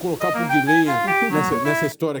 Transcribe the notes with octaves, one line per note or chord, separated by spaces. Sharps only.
D#5
A#3
G5
G#5
F4
G4
F#3
C#5
E4